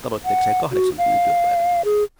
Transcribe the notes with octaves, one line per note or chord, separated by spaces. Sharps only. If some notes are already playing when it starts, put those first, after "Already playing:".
F#5
F#4
F5
G#4